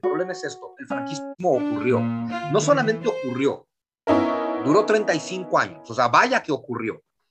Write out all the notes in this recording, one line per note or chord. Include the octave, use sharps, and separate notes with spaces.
F#4
C#4
D4
A#2
F4
E3
C5
B3 C#4 D#4 E4 A#4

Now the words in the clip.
problema es esto, el franquismo ocurrió. No solamente ocurrió, duró 35 años, o sea, vaya que ocurrió.